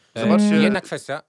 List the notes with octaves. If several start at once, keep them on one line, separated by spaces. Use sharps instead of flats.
G#3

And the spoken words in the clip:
E, Zobaczcie- Jedna kwestia.